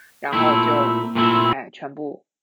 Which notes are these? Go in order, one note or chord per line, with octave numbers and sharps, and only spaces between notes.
A#2 A3 C4 E4
A#2 A3 C4 E4